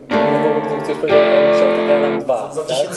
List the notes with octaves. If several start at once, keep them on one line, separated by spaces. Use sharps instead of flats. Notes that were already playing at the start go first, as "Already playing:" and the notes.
D#2 A3 A#3 D4
F3 A3 G4 D5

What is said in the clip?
Dziwne byłoby, gdyby ktoś powiedział, a ja bym chciał ERAM 2. Za, za 10 tak?